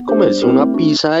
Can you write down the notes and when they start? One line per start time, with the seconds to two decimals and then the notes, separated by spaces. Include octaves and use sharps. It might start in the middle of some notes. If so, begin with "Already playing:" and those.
Already playing: B3
0.08 D4 G4 C5
0.25 G3
0.42 C4 E4 G4 A#4
0.58 A3
0.74 D4 F#4